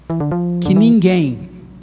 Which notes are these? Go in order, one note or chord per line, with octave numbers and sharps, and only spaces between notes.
E3
D3
F3
D3
E3